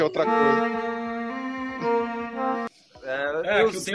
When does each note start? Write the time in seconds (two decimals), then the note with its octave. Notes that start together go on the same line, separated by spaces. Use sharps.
0.24 A#3 A4
0.76 A#3
1.30 C4
1.82 A#3 A#4
2.36 A#3 C4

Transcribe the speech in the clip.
é outra coisa. é, eu que tem sei.